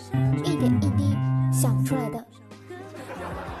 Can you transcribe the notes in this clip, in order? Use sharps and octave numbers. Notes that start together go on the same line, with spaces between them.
C3
D3
D3
B2
G#2
G2
G#2
G#2
C3
D3